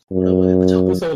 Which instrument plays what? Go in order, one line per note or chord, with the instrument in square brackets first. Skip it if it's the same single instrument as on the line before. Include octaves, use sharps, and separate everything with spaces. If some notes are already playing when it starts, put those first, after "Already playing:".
[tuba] F#2